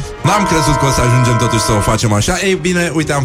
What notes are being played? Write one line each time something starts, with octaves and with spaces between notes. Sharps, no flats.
D#4 E4 A#4 E5 C6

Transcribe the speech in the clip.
N-am crezut că o să ajungem totuși să o facem așa Ei bine, uite, am